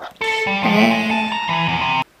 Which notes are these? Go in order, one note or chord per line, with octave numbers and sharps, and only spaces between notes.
A4
G3
F3
E5
G#3
A5
A#5
E3
E2
C3